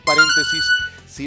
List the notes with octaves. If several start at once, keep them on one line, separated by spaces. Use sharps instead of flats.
C6
F6
F#6